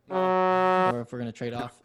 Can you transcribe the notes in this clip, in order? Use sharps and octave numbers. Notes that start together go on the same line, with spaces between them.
F#3